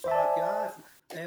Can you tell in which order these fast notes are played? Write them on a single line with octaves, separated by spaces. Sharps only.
C5 E5 A5 D5 G#5